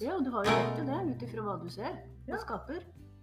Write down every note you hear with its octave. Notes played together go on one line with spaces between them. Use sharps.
B2 G#3 A3 A#4